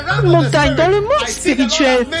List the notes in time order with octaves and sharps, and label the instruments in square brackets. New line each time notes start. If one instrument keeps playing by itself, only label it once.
[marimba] C#3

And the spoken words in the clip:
montagne dans le monde spirituel.